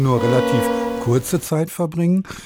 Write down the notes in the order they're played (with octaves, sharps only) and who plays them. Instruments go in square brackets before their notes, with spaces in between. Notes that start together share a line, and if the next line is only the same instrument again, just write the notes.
[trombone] A#3 [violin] C#4 B4